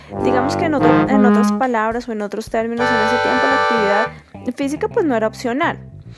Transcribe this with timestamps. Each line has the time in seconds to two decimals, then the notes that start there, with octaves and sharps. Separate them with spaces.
0.12 G1 G2
0.78 G#2 D#3 F3
1.10 G#3
2.79 A4 B4 D5 G5 D6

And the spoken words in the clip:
Digamos que en, otro, en otras palabras o en otros términos, en ese tiempo la actividad física pues no era opcional.